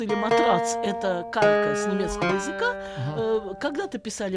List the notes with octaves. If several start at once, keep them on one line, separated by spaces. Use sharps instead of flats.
A#3
A#3
G#3
F3
G3